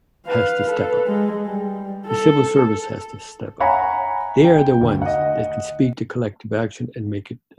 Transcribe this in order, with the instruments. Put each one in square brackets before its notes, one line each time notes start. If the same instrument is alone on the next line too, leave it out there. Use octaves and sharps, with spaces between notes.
[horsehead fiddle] B4 F5
A4 B4
G#3
G3
A4
[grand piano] C#5 E5 F#5 G#5 A#5 B5
G5
D2
D#5 F#5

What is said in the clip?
has to step up. The civil service has to step up. They are the ones that can speak to collective action and make it